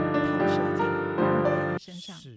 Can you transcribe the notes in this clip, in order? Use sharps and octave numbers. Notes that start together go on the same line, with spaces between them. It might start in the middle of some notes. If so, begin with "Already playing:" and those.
Already playing: G2 D3 F3 D4 D#4
D4
G2 D3 F3 G4
A#4
G2 D3 F3 C5
D5